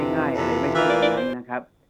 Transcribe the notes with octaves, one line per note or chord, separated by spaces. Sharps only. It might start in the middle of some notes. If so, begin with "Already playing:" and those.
Already playing: F2 C3 E3
F2 C3 E3
E3 A#3 F4 E5
D5
D5
C5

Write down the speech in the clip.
ง่าย ๆ อะไรไม่ใช่อย่างนั้นนะครับ